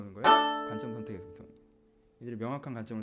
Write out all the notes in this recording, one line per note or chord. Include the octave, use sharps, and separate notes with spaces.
A3 D4 A4